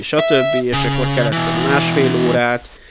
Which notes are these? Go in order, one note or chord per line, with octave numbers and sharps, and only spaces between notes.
E5
C#3
B2 E3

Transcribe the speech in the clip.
stb. és akkor keleszted másfél órát,